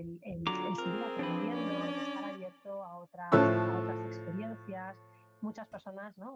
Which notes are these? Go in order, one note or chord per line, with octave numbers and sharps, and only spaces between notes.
D3 F#3 F4 A#5 D6
C4 G#4 A#4
F2 D4 B4
C#4 D5
A2 F3 A4 C#5 E6 F#6